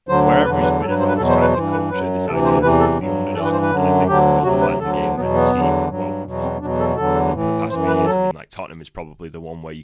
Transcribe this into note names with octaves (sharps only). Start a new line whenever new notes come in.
D2 D3 F#3 C5
E2 D3 F#3 B4
B4
G2 F#3 A4
B4
C5
B4
E2 B2 F#3 A4
C5
B4
G2 E3 C5
B4
F#2 F#3 B4
D2 C3 E3 A4
C5
E2 C3 E3 B4
A4
G2 F#3
G2 E3 A4
B4
C5
B4
F#2 D3 F#3
D2 D3 F#3 G4
D2 C3 F#3 F#4
B4
D2 D3 F#3 A4
E2 B2 F#3 B3
B3
E2 D3 F#3
G2 F#3
E2 B2 F#3
C4
E2 B2 F#3 D4
A4
E2 D3 F#3 A4
A2 E3
F#2 E3 C5
B4
F#3 A4